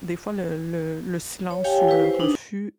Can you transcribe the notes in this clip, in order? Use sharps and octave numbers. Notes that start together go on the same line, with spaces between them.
C#5
G4 C#5 F5 G5 G#5
E4 G4 B4
C5
D4 D#4